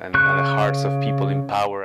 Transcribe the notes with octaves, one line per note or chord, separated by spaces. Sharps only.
C#3 C#6 F#6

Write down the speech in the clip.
and, and, the hearts of people in power